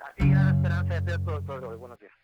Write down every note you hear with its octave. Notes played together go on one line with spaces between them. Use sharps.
F#2 C#3